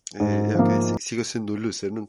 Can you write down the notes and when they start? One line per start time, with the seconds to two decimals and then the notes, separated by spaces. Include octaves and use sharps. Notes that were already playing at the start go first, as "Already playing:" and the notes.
0.20 G#2
0.54 F3 A#3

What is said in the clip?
Eh, é o que sigo sendo un loser, non?